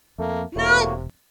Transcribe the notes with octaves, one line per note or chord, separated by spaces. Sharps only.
F2 A3 A#3
E1 A2 C3 A#3 F#4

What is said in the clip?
Não.